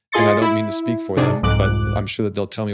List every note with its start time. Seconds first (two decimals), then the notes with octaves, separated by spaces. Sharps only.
0.12 F4 G#4 D#5 C6 A6 C#7
0.41 E4
1.17 G#2 C3 D4 G#4
1.43 C2 F2 G#2 D6 F#6